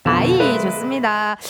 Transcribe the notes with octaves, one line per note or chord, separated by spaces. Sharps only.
F2 B2 D3 A4 F5 E7
G#3 B4 E5